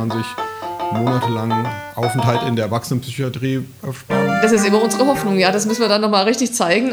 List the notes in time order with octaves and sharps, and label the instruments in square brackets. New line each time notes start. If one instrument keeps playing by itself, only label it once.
[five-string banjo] B3
A4
F3
F3
F5
B3
A#4
A4
D4
F#5
A#3
A#3
[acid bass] G3 [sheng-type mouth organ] A#4 D5
[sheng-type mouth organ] D5 F5
[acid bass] G#3 [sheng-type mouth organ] G4
[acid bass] D#3
[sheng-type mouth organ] B4